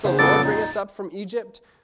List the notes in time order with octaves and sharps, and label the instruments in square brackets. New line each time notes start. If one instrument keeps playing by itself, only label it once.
[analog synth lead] C#3 [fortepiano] B3 C5
[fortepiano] A#1 F2 A#2 [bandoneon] B3 A4 D6 [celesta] A6
[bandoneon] D#4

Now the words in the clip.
the Lord bring us up from Egypt?